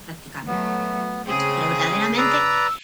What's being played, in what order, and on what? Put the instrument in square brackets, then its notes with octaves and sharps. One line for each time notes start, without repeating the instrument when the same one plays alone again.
[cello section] F#3 A3 [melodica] B3
[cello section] C#3 G#4 [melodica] C4
[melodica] B4 D5 A#5 [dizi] E6